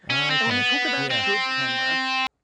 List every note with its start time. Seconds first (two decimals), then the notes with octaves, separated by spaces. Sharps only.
0.10 C#4
0.30 C4
0.51 B3
1.10 C4